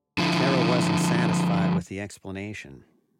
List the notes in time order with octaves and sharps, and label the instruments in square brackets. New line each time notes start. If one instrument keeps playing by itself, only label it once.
[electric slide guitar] D3 F3 E4